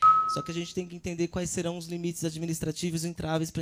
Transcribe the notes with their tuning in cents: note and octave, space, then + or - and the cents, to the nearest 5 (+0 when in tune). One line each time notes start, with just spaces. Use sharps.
E6 -45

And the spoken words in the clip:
Só que a gente tem que entender quais serão os limites administrativos e entraves para